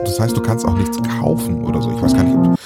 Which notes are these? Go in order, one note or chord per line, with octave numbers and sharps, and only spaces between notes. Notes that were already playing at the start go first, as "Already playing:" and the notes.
Already playing: F4 C5
A#3
A#3
A#2
A#2
A#2
C3
F3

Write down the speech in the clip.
Das heißt, du kannst auch nichts kaufen oder so. Ich weiß gar nicht, ob